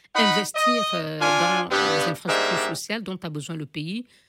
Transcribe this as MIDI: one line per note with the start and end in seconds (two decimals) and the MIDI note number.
0.15 0.40 63
0.15 0.40 78
0.15 0.40 83
0.55 1.00 75
1.21 1.61 62
1.21 1.61 65
1.21 1.61 80
1.71 2.08 43
1.71 2.08 59
2.28 2.70 44
2.28 2.70 55
2.28 2.70 56
2.28 2.70 58
2.28 2.70 62
2.28 2.70 76